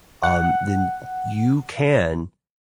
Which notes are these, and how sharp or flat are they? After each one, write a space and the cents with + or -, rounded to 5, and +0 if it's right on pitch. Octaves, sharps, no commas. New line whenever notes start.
F#5 +5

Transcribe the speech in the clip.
um, then you can